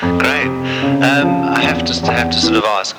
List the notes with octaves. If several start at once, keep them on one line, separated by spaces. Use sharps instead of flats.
F2
C3
C#3
F3
E2
E2
E3